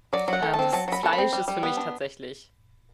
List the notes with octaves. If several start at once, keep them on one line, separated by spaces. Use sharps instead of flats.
F#3 D5
F#3 F#5
A3
A5
C4
F#3 A5
F#3 B5
A3 A5
B5
C4
G3
G3
B3
D4